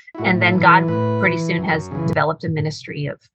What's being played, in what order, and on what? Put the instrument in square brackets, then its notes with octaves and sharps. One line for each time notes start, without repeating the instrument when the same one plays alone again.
[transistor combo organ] E4
A2 F#4
A4
E3
A4
A2 B4
E3
F#2
C#3 E3